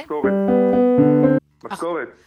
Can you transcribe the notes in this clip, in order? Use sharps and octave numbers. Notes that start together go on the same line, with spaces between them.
G3
B3
B3
D3
C4